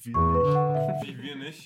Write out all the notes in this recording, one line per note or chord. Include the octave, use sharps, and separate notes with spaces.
E2 C#6
B4
D3
F#5
E5